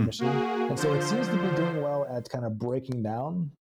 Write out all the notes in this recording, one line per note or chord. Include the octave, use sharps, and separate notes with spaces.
A#3 F#4 G#4
D3 F3 C5 G6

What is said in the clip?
the hmm. machine. And so it seems to be doing well at kind of breaking down